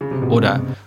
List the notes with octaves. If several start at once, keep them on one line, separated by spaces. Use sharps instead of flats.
C#3
C3
B2
C3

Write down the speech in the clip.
oder